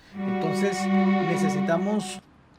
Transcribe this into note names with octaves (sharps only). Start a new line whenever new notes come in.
G3 F#4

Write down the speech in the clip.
Entonces necesitamos